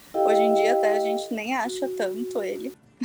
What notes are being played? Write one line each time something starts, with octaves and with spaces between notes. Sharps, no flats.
E4 G4 A4 D#5 F5 G5
F#4